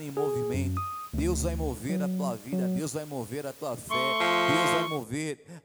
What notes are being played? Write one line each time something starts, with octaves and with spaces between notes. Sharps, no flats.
G#4
F#2
D#6
D2
F#3
F#3
A3 C6 C#6
F3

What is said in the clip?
em movimento. Deus vai mover a tua vida, Deus vai mover a tua fé, Deus vai mover